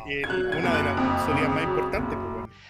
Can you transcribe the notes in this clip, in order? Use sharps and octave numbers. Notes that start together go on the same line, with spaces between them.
G#6
F#3 F#6
G#6
F#1
F#6
F2
C#3
F#3
F#1